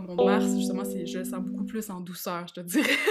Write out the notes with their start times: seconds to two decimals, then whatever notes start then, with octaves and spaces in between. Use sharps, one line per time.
0.18 G3 B3